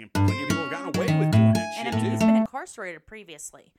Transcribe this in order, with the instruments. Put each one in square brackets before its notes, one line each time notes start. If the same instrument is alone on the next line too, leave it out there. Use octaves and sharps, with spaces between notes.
[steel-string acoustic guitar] G2
C5
C#4
F#3
D#3
A2
G#5
A2
A3